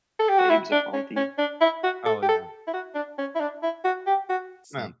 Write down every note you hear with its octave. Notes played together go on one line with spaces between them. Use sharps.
A4
G4
F#4
E4
D4
C#4
C#4
D4
E4
F#4
A4
G4
A4
E4
F#4
D4
C#4
E4
D4
E4
F#4
G4
F#4